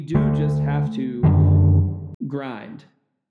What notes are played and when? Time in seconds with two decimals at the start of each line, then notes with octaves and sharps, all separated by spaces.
0.15 D3 A3
1.23 F#2 B2 D3 D#3